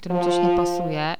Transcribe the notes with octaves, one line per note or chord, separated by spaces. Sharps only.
F3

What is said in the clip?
którym coś nie pasuje